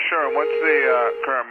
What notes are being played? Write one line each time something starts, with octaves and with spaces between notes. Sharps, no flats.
G#4 A#4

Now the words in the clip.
sure. And what's the uh, current